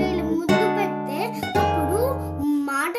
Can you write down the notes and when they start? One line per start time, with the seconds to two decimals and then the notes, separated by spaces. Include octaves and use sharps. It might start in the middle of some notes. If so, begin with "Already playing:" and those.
Already playing: D2 D3 G#3 D#4
0.49 D3 G#3 D4 F#4 F#5
1.43 F#5
1.55 F2 D#3 A#3 G#4 G#5